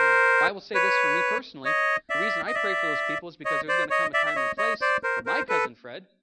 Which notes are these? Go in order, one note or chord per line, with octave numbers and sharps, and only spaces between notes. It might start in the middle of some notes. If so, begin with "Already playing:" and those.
Already playing: A#4 C5
B4 C#5
C#5 D#5
D5 E5
D#5
D5 E5
C#5 D#5
C5 D5
C#5 D#5
D5 E5
E5
C#5 D#5
C#5 D#5
C5 D5
A#4 C5
A#4 C5
A4 B4